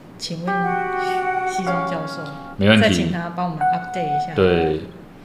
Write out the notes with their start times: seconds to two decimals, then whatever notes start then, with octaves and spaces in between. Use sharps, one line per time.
0.47 G4
0.64 F#4 F#5 G5
1.67 C#4 F5
3.61 F#5